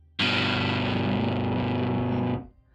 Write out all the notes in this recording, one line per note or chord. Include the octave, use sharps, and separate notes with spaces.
G2 B2